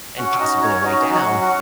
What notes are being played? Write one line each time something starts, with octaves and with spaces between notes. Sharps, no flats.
C#4 F#4 F#5
D#4 F#4 D#5
C#4 C#5
D#4 F#4 D#5
F#3
D#5
F#4 F#5
C#4
F#5